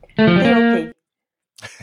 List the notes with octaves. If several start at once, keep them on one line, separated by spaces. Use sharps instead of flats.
A3
F3
G3
A#3